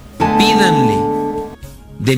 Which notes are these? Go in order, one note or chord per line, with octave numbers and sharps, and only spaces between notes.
D3 G#3 A3 B3 G#5 A5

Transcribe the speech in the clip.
pídanle de